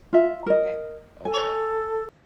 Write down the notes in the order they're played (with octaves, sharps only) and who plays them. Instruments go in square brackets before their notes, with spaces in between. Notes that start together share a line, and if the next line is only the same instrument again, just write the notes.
[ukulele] F4 E5
A#4 D#5
[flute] A4 [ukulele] G#5